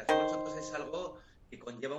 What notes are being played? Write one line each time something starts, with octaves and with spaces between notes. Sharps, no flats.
D#3 C5